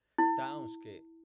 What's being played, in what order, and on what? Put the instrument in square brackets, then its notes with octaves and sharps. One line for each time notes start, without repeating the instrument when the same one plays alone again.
[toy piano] E4